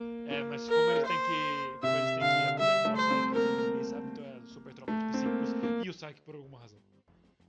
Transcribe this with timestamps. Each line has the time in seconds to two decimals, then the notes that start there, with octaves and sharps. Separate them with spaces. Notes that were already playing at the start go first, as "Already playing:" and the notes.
Already playing: A#3
0.31 A#3
0.69 A#4
1.06 C5
1.83 C3 E5
2.21 D3 F5
2.59 G3 E5
2.85 A3
2.97 C5
3.10 C4
3.35 A#3 A#4
4.88 A3
5.14 C4
5.25 A#3
5.63 A#3